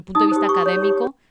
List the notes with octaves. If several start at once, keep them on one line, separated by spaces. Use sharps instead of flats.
D#4 D#6
G4 C5
G4 C#6
C#5
G4